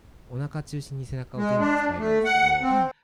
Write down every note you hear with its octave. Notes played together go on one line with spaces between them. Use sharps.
G#3
D4
A3
F#5
C4